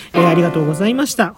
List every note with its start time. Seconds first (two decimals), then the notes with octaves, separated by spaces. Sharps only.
0.14 F3 A3 C4 D4 F4 F#4